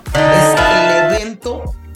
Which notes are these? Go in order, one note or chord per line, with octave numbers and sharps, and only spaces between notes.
D3 D#4 G5
F4 B4 E5 A5